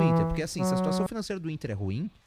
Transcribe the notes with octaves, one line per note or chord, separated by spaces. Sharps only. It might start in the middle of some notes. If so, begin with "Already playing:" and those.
Already playing: E3
F#3